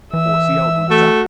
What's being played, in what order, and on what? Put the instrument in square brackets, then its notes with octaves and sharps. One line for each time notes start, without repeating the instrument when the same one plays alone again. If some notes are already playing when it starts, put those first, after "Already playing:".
[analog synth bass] E3 [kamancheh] E5 E6
[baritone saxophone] A3 [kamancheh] F#4